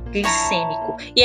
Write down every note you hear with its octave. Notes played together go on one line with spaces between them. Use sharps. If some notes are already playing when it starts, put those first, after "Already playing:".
E4 C#5 A5 A#5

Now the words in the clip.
glicêmico. E